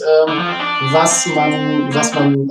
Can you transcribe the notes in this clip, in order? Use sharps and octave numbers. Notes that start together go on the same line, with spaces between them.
D3
F3
C4
D4
C4
A#3
C4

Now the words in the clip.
ähm, was man, was man